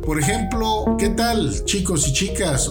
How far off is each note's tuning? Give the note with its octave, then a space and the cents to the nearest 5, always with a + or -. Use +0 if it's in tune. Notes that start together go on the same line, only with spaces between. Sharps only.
G5 -30
A3 +40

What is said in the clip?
Por ejemplo, ¿qué tal chicos y chicas?